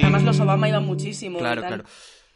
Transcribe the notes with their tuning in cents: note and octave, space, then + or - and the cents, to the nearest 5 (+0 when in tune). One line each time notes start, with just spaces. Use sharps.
D3 +0 F#3 +40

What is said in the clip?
Además, los Obama iban muchísimo. Claro, claro.